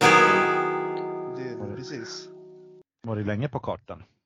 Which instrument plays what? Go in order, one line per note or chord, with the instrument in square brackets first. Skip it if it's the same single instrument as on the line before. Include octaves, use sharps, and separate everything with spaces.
[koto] D#3 F#3 B3 E4 G4 G#4